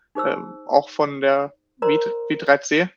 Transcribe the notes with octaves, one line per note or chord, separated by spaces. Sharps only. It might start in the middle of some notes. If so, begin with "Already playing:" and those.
D#4 G#4 C5 E6
A#4 C5 D5 A#5 C6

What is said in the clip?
ähm, auch von der W W3C, Ja.